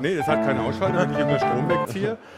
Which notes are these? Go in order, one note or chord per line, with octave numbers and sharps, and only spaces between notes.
G5
A2 A3 E4 E5
D3 A3
D5
E5
D3 A3 G4 G5
C5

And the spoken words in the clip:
Nee, es hat keine Ausschalter. Wenn ich ihm den Strom wegziehe,